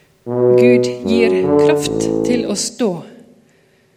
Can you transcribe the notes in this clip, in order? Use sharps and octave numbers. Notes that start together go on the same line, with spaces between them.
B2
F#2
D3
A1